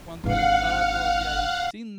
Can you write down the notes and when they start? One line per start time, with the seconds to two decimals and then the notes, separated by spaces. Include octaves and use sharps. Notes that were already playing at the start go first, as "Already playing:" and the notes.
0.24 G#1 D3 F5 F#5